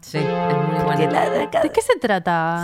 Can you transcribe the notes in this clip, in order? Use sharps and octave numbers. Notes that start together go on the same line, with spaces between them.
F3 G#4 A4 C5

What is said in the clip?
Sí, es muy buena. Que la- la- ¿De qué se trata?